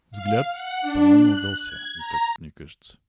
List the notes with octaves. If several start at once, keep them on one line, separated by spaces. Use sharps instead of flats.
F5
F#5
D4
F#6
G#6
A#5